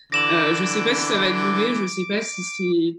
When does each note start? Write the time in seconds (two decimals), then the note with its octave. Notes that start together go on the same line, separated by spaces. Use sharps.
0.12 D3 E3 D6 A#6 E7 F#7